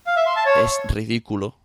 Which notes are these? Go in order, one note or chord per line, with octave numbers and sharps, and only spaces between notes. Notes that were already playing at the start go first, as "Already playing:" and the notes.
F5
E5
C6
A5
C#5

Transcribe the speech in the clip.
es ridículo.